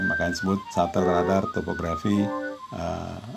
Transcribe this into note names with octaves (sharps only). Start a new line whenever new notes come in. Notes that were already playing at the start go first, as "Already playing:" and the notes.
Already playing: G6
F#6
D#6
C6
A#5
A5
G5
F#4 A4 C5 D#5
F#5
A5
A#5
C6
D#6
F#6
F#6
D#6
D4 G4 C5 C6
A#5
C6
F#6
D6
C6
C6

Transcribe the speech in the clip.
Makanya disebut shuttle radar topografi uh,